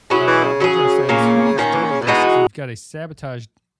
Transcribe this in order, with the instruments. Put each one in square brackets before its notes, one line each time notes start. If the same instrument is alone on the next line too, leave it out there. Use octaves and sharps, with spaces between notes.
[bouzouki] F#3 C#4 E4 G#4
[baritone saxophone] E3
C#3
[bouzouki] F#3 C#4 E4 G#4
A#2 A#3 C#4
[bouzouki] A#2 A#3 C#4 [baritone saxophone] D#3
[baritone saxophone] E3
D#3
C#3
A#2
[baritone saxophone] B2 [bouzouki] E3 G#3 D#4 F#4